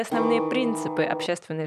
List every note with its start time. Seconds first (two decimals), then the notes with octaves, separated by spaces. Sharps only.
0.11 D#3 E3 C#6 D6